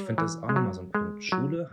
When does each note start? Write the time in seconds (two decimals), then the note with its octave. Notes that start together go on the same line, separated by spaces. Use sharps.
0.18 E3
0.49 G#3
0.56 F#3
0.95 G#3
1.32 F#3